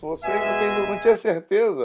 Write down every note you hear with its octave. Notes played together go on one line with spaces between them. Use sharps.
B2 G#3 E5 G#5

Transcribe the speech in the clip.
você e você ainda não tinha certeza?